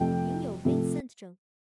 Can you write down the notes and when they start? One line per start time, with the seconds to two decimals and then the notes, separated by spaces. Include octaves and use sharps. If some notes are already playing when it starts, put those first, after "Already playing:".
Already playing: F2 C3 F3 A3 G5
0.65 C3 F3 A3